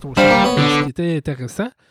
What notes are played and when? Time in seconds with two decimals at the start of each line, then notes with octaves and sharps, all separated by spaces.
0.17 G3 D4 C5 F5
0.30 A#3
0.44 B3 C#5
0.57 D3 D4